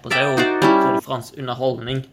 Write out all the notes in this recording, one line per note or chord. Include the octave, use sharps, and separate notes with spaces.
A#4 D5 E5 G5
D#4 F#4 C5 D5
G3 C#4 E4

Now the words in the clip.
på, så er jo Tour de France underholdning.